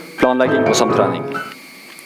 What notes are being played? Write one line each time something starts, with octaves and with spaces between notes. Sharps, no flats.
G6 D7
A1 F2 D#4 A4 E5 G6
G1 C#2 F#4 F5 C#7 D7
F1 A#1 G3 B3 G#4 D#6
C#3
E6 F#6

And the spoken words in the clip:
planlegging og samtrening.